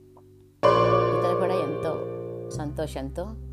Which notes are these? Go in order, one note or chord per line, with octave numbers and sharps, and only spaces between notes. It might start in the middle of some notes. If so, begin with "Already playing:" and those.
A#1 C#5 D5 C6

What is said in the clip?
ఇతను కూడా ఎంతో సంతోషంతో